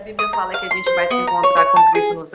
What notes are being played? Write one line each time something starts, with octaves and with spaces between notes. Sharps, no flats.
D#6
A#5
F5
C6
C5
B3
A#5
C#5
C#5
A5
G#4